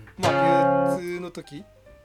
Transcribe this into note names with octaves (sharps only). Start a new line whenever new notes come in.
C#3 F3 C#4